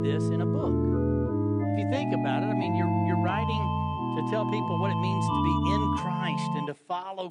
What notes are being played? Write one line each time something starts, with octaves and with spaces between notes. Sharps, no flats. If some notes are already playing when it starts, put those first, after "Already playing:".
Already playing: A2 E3 A3 E4 G#4
E2 B2 A3 D4 F4 A4
G#4 B4
G#2 G#3 D4 E4 G#4
D5 F5
B2 G#3 B3 D4 E5 G#5
G#2 F3 A3 E4 F5 A5
F2 D3 G#3 A5 C6
B2 G#3 B3 E4
A2 E3 A3
E2 D3 A3 D4 B5 D6
B5 D6
D3 F3 A3 A5 C6